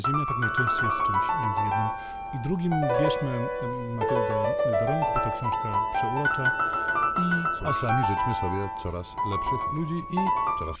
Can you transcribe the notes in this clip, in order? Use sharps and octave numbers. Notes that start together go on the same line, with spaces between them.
E6
D6
C#6
F#6
F#6
E6
F#6
C#6
D6
C#6
B5
A5
B5
A5
G5
F#5
D5
B4
C#5
B4
A4
C#5
B4
C#5
D5
D5
E5
G5
A5
E6
B5
A5
B5
G5
A5
F#6
E6
F#6
E6
E6
F#6
D6
E6
E6
F#6
E6
C#6
G5
A5
B5
B5
C#6
B5
C#6
A5
B5
C#6
D6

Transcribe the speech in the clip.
ziemi, a tak najczęściej jest czymś między jednym i drugim. Bierzmy y, Matyldę do rąk, bo to książka przeurocza i cóż. A sami życzmy sobie coraz lepszych ludzi i coraz